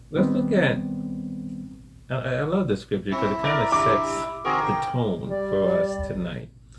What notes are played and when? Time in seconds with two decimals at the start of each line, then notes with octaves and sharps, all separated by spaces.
0.16 D#3 G3 B3 C4
3.12 C4 E4 E5
3.44 A#4 D5
3.72 C#3 G3 D6
4.45 D3 C4 F#4 G#4 A#4
4.64 G5
5.29 G3 D5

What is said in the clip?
let's look at. I, I love the scripture because it kind of sets the tone for us tonight